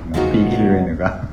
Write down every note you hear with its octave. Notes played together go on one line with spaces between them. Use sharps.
C#3 F3 F#3 B3 D#4 F#4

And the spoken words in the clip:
BQN が。